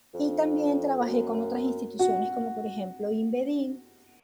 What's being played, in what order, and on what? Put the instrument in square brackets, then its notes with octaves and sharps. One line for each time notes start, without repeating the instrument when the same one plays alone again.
[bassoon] F2
F2
F#2
[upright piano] F#4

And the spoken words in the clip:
Y también trabajé con otras instituciones como por ejemplo INVEDIN,